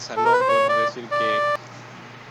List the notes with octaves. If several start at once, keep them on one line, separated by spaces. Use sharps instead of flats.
A4
A#4
B4
C5
C#5
D5
D5